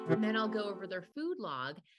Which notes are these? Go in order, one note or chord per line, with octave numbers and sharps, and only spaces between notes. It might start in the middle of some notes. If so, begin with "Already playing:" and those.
Already playing: A3 C4 F#4 A4
C3 E3